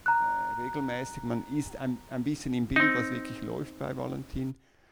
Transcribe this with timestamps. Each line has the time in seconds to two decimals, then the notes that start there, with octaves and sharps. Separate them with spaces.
0.06 A#5 F#6
2.76 C4 D#4